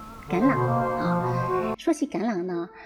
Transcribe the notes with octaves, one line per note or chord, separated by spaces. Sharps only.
D3
C5
B2
A#3
C5
F3
B2
C5
F#4
A3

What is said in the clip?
橄榄啊。说起橄榄呢，